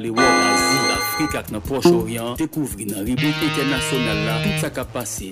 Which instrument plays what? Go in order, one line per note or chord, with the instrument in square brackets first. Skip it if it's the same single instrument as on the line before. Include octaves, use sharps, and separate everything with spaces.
[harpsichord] F2 [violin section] G#4 B4 G#5 [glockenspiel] D6 F#6 B6 [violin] C7
[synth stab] F3
[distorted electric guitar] D#3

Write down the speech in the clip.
l'Ewop, l'Azi, l'Afrik ak nan Proche-Orient, dekouvri nan ribrik internasyonal la, tout sa ka pase